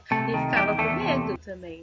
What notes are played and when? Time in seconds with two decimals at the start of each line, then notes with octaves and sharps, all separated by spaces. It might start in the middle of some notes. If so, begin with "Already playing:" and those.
0.11 C3 A3 A4
0.34 D#3
0.56 E2 G3 G4
0.79 E2 A3 A4
1.01 C3